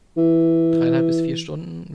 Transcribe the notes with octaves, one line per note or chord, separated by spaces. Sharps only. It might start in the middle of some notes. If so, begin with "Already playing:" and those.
E3